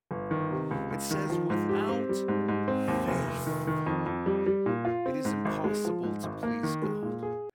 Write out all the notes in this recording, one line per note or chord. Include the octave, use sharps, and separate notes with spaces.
G1
D#3
C3
C#2
C#2
D#3
F3
G#2
G4
C4
G3
G#2
G#2
C4
D#2
F1
F1
D#3
D#3
F2
F2
G3
G3
A#2
F4
C4
G#2
G#1
G#3
F3
G#2
G#1
A#3
D#3
G#3
A#2
G#4